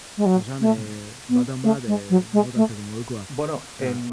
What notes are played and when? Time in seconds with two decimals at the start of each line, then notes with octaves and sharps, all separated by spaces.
0.18 G#3
0.26 F#3
0.61 A3
1.29 B3
1.64 A3
1.87 G#3
2.10 F#3
2.33 G#3
2.56 A3